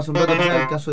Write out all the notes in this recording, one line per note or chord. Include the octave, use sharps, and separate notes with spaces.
F3
E3
F3
C3